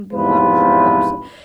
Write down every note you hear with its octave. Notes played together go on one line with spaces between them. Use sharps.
E2 G#2 C3 F3 B4